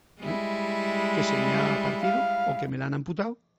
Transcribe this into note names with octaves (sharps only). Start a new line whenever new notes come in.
G3 G#3 E4
F5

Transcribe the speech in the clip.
¿eh? que se me ha partido o que me la han amputado,